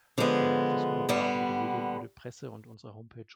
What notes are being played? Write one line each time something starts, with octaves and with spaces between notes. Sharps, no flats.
D3 F3 G#3 B3
D3 G3 B3